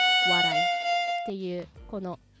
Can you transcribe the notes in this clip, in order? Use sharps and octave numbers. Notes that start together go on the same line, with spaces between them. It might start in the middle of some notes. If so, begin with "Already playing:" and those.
Already playing: F#5
F5
F5